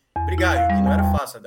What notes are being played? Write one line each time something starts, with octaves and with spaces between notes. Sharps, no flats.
E2
E4
F5
G3
E2
G5